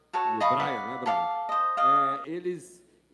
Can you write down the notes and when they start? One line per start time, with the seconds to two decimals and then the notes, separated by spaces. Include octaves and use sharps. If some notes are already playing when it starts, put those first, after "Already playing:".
0.13 F#4 A4 C#5
0.40 D#5 F5 B5 C#6
0.60 B4 D5 F5 F#5
1.06 A4 F5 D6
1.49 C5 D#5
1.77 D#5 F5